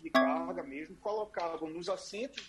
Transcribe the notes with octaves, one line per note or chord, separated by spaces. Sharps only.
C4 E5 C#6 D6 G#6